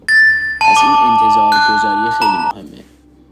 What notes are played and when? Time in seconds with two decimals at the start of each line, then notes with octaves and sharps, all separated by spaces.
0.08 A6
0.61 A5
0.76 D6
1.52 F#6
2.22 A#5